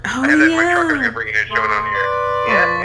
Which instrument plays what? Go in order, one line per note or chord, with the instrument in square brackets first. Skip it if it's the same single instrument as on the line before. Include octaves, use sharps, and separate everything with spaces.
[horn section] A3 G#4 [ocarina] C6
[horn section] B4 D5
[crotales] C#6 A6 B6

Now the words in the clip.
Oh, I had that yeah. in my truck. I was gonna bring it in and show it on the air. Yeah, Aww.